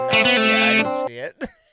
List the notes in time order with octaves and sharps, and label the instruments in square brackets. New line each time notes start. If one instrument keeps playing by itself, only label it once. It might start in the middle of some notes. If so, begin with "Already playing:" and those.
Already playing: [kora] C4
[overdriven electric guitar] A3
B3
A3
[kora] D4
C4